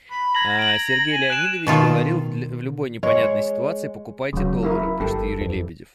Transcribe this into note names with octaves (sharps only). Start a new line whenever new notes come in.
B5
A#5 G#6 F#7
D7 F#7
G#5
F#6 D7 E7
B2 D#3 F4
G#3 C#5
D#1 C#3 F#3
A#3 E4 A#4
G1 G4 A4
F2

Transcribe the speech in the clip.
А, Сергей Леонидович говорил, в любой непонятной ситуации покупайте доллары, пишет Юрий Лебедев.